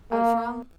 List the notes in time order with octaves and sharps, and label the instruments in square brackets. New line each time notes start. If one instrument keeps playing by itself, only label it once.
[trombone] A#3